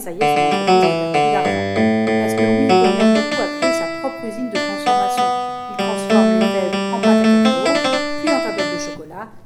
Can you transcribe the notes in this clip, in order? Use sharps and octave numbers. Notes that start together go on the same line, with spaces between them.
D3
D3
G3
F#3
E3
D3
G2
A2
A2
A2
F#3
G3
A3
D4
D4
E4
D4
B3
B3
G3
A3
G3
G3
A3
A3
C4
E4
D4
C4
D4
E4
D4